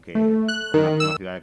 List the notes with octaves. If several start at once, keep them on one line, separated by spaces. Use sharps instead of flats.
A3
F#6
D#3
E6